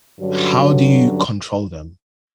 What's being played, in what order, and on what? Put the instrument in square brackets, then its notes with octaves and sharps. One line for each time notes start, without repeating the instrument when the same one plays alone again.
[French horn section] G2 D3 F#3 C#4